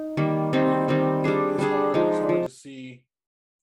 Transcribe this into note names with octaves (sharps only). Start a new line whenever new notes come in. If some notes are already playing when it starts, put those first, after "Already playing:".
Already playing: D#4
D#3 G3 A#3
D#3 G3 C4 D#4
D#3 G3 C4 D#4
G3 D4 G#4
G3 D4 G#4
F3 G#3 D#4
F3